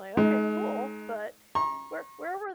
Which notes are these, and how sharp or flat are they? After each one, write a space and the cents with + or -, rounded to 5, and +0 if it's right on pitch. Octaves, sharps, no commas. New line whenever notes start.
G#3 +40 D#4 +10
A#5 +15 C#6 -35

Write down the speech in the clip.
like, okay, cool, but where where were